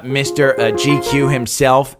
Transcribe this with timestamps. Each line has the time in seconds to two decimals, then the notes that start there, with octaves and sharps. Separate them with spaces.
0.10 G#4
0.26 F4
0.42 C5
0.58 G#4
0.74 F4
0.89 F4 C6
1.06 A#4
1.21 F4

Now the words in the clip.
Mr. Uh, GQ himself,